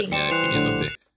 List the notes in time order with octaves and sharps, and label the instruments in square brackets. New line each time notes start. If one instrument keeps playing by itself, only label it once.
[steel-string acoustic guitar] G3 C5 [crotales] C#7 E7
[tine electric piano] E3 [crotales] F#6 C7 F7
[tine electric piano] A#1 A2 D3